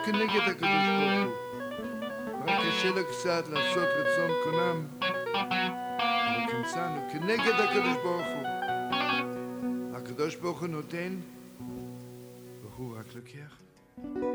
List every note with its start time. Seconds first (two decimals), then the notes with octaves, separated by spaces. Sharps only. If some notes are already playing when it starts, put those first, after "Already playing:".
Already playing: E4
0.14 B3
0.29 G3
0.38 A#3
0.63 G3 G4
0.87 A#4
1.07 A#4
1.11 B4
1.60 C#5
1.71 D5
1.82 C#5
2.02 D5
2.09 C#5
2.33 G4
2.47 G3 A#4
2.58 F#3 B4
3.56 F#3 C#5
3.81 C#5
4.05 C#5
4.29 B4
4.53 B4
5.02 F#3 C#5
5.14 C#5
5.26 A#4
5.34 G3
5.39 B3
5.51 F#3
5.99 A#3
6.48 A#3
6.63 E4
6.73 F#4
6.97 G4
7.22 E4
7.39 C#4
7.46 B3 F#4
7.58 G4
7.70 G4
7.83 A#4
7.95 B4
8.19 E5
8.44 F#5
8.62 G5
8.68 F#5
8.92 C#4 G5
9.01 D4
9.09 C#4 G5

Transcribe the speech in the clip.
כנגד הקדוש ברוך הוא, רק קשה לו קצת לעשות רצון קונם, אבל קמצן הוא כנגד הקדוש ברוך הוא. הקדוש ברוך הוא נותן, והוא רק לוקח.